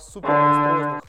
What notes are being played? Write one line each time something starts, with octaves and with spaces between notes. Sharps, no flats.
D3